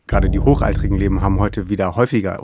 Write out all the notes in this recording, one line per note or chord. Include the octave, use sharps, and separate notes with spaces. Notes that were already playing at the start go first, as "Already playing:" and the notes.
D1 G1